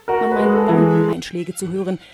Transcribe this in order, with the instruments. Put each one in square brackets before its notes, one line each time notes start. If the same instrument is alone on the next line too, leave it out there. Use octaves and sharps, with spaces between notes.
[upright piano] F#4 [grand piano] A#4
[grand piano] B4
[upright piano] G#3
[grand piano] G#4
A4
[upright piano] E3
[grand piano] G#4